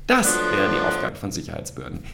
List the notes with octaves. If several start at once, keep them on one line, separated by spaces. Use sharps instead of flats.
F3 F#3 A3 B3 D4